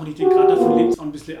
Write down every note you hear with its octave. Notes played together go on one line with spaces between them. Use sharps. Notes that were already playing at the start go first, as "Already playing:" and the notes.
F#4 G4
A2 A#3 B3 F4